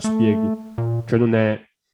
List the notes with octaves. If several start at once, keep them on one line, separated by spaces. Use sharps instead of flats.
A3
A#2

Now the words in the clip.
spieghi. Cioè non è...